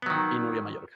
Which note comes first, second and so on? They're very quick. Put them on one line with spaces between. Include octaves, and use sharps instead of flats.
B3 F#3 D#3